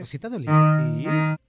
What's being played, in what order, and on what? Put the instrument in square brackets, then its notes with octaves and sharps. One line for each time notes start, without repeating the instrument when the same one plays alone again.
[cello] D#3
D#3